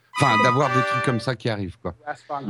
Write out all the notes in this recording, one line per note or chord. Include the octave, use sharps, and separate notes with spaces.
B5 D#6
D4 G4 D5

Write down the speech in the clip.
Enfin d'avoir des trucs comme ça qui arrivent quoi.